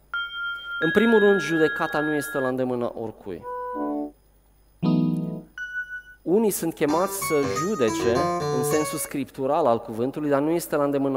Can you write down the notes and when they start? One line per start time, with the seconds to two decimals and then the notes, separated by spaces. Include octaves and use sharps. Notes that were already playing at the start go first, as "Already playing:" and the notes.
0.14 F6
0.82 G#6
3.40 B4
3.75 A3 D4 F#4
4.83 E3 F#3 A3 B3 D#4
5.58 F#6
6.89 G3
7.22 C#6
7.43 G2
7.56 D#5
7.88 E4
8.00 F#2
8.15 F3
8.40 D3
8.71 C#5